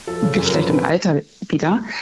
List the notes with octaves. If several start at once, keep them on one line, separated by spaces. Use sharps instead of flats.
F3 A4
C#3
F#2
A#4
F3 B4
C3